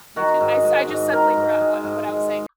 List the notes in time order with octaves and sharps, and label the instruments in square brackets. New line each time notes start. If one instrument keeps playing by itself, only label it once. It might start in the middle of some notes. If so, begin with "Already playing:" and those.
[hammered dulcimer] D#3 F#4
G#2
G#3
G#2
D#3 A#4
G#2
G#3
G#2
G#3